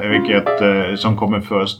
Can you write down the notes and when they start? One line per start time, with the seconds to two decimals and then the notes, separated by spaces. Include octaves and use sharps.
0.10 C#3 F4
0.46 G#4 D5 E5 F5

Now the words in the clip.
Vilket eh, som kommer först.